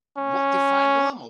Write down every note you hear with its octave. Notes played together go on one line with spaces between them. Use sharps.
C#4